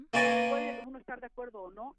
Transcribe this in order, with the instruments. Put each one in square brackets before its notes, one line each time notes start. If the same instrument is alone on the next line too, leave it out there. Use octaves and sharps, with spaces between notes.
[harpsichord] A#3 C#4 B4 D5 G#5 A#5